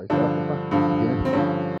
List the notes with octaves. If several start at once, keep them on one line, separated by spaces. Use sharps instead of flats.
G2 D3 F3 D4
G2 D3 F3
C4
G2 D3 F3 C#4